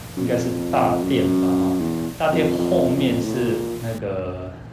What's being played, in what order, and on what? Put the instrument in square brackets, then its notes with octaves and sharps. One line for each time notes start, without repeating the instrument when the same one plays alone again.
[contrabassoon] F#2
F2
F#2
E2
F2
F2
F2
A2
A#2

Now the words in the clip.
应该是大殿吧哈。大殿后面是那个